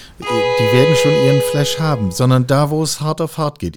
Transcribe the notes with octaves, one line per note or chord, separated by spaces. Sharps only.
G#4 B4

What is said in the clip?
Die werden schon ihren Flash haben, sondern da, wo es hart auf hart geht.